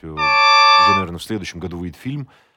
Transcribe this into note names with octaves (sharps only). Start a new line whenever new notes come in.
C#5 A5 D6